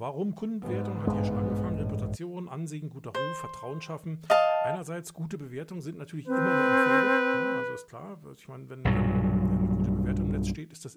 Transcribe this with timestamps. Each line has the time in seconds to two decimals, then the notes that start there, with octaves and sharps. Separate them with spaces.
0.62 G#2 B3
1.07 A#1 G2 G#3
1.72 A1 A2
3.15 C5
4.30 D#5 F5 A5
6.28 C4 B4
8.85 B1 G2 A#2 F#3